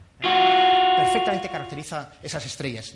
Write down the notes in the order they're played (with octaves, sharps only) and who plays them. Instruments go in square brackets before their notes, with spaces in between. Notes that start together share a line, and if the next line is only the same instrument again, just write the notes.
[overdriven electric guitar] F4 F#4